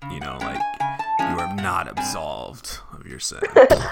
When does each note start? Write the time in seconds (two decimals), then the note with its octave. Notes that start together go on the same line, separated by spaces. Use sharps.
0.02 C#3
0.21 F#5
0.41 F3 G#3 C#4 G5
0.55 G5
0.60 G#5
0.80 C#3 G#5
0.99 A5
1.19 F3 G#3 C#4 G#5
1.38 G5
1.58 A#2 F#5
1.97 G3 C4 G#5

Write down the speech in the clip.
You know, like you are not absolved of your sin.